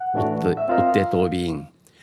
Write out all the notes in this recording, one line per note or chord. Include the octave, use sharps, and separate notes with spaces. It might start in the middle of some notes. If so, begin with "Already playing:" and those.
Already playing: F#5
A2 E3 A3 D4 F#4
E5
C4 F4 A#4 D#5 F5